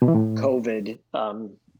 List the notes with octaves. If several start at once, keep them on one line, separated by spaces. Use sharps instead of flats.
B2
E3
A2